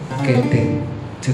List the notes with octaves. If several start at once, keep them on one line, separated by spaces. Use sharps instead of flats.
C3
C#3
C4
B3
D4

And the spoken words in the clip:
que te se